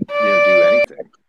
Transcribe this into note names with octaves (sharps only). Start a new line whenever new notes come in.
D5